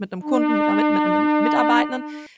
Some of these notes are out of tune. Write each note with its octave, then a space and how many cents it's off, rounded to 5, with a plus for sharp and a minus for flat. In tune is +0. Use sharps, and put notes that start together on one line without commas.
D4 +40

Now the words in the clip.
mit einem Kunden, mit, mit, mit einem Mitarbeitenden,